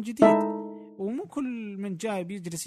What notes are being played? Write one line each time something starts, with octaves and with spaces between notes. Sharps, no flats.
G#3 D#4 E4 A4 E5